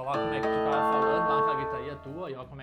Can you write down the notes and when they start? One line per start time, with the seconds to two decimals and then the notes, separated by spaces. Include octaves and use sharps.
0.13 A2 D5
0.43 A2 D#5
0.72 A3 F5
0.92 D#5
1.02 A3